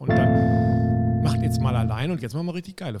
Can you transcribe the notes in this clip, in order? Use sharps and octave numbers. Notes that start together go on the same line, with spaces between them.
G#1 F2 A#2 A3 F5 A6